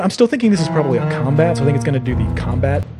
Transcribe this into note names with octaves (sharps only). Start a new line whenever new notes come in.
E3 F3
D#3
A#2 A#3
A#1 E2
F#2